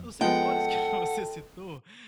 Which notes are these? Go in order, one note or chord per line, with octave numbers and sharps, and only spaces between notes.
F3 G#3 B3 A4 F#5 G5